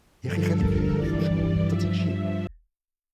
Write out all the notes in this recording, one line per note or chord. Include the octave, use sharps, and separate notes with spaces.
G2 D3 F3 A4
A#4
G2 E3 G3 D5
G2 F3 E5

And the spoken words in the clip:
يا أخي خليك شيعي مش مشكلة إنك أنت تصير شيعي.